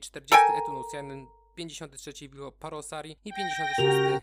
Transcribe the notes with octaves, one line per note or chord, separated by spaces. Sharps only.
A4 A#4 G5 G#5
G5 A#6
C#3 F#4 G4 A#4 F7